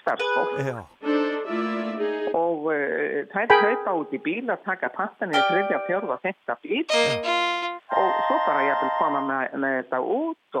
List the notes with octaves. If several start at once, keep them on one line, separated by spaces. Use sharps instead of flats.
G#4 B4
D4 D#4 A4 C5
A3 A#3 E4 F4 D5 E5
D#4 G#4
G#4 A#4 G5 G#5 B5
G4 D5 G5 F6
A#3 D#5
F4
D#5 F5 G5 A5 A#5 C6